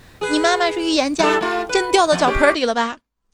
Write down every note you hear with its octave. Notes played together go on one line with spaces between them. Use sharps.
G#4 B4
G3 E4 A4
A3 F4 G4
B4
F2 C4
G#3 C#4 G4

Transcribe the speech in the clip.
你妈妈是预言家，真掉到脚盆里了吧？”